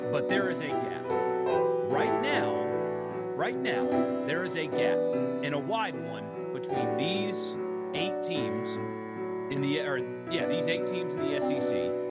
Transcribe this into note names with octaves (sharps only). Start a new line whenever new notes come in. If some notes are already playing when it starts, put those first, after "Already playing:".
Already playing: F#3 B3 D4
B2 C4 E4
B2 E4 G4
B4
F#3 F#4 A4
C5
E3 G4 B4
A2 G4
A4
E4 G4
A2 D4 F#4
E3
F#3
C3
B3
C4
D4
C3 C4 E4
F#3
E3 B3 D4
C3
C3
E3
F#3
G4
A2 D4 F#4
A2
F#3
F#3 D4 F#4
A2
A2
F#3
F#3
B2
E4
B2 B3 D4
F#3
F#3 E4
D4
C4
B2 B3 D4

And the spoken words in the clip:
but there is a gap. Right now, right now, there is a gap and a wide one between these eight teams in the or yeah, these eight teams in the SEC